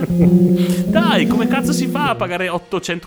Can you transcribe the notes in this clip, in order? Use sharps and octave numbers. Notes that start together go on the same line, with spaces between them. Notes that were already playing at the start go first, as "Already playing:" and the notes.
F3
F3
F#3
G#3
A#3
B3
F3